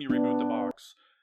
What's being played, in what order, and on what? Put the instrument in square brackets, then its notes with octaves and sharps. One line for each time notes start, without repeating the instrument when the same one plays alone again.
[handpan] B3 D4